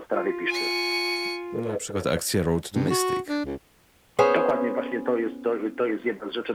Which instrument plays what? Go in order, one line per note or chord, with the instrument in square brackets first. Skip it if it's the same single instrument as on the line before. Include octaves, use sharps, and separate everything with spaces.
[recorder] F4
[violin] G#5 C#7
[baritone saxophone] G2
F#4
D4
C#2
[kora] B3 C#4 G#4 C5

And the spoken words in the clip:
w trawie piszczy. Na przykład akcja Road to Mystic. Dokładnie właśnie to jest, to, to jest jedna z rzeczy,